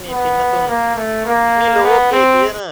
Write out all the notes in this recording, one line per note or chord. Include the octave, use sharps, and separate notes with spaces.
B3
A#3
A3
A#3
B3
C4